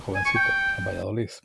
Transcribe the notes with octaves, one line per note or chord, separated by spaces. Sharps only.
G#5
C#6
G5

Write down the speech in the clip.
jovencito, en Valladolid.